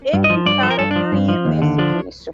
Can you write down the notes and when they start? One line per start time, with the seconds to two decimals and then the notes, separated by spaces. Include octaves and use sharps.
0.13 G2
0.24 D#5
0.30 F3
0.46 G2 D5
0.63 F3 A4
0.71 A#4
0.79 G2 A4
0.91 D4
0.96 F3
1.12 G2
1.29 F3
1.45 D#2
1.62 D3
1.78 F3 D4